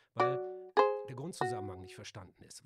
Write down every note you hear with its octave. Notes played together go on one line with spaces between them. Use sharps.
F#3 F#4 D5
G#4 C5
F#4